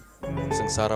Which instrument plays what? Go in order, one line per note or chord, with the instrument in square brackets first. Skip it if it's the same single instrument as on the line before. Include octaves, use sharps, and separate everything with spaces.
[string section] F#2 C#3 E3 [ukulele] C#5
[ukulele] B4
A4